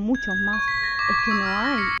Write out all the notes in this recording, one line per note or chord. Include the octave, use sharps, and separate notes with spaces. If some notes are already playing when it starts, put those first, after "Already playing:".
G#6
G#6
C#6
B6
A#6
D6
C#6
E6
F6
A#6
C#7